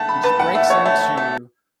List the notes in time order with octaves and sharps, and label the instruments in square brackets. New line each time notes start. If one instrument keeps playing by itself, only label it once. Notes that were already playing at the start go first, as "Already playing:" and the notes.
Already playing: [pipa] A3 [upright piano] F#5 A5
[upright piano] B5
[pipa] B4 [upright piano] A5
[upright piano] F#5
[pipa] A3 [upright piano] E5
[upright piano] C#5
[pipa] A3
A3